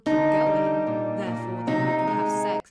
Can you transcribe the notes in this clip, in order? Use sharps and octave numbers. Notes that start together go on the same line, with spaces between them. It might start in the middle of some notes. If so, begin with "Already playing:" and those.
D3 D#4
G3
A#2
A#2
C3 D#4
G#3